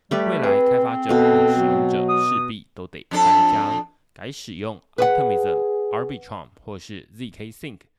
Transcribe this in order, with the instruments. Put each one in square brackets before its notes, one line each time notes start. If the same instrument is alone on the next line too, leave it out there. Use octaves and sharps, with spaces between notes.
[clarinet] G3 [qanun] A3 G4 B4
[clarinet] C4 [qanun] G#4 [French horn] B4
[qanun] B2 F5 [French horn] A4
[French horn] F#3
[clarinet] D#6
[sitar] F2 D4 A4
[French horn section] G#4 [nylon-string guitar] B4 F#5